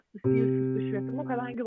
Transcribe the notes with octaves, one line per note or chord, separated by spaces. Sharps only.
C3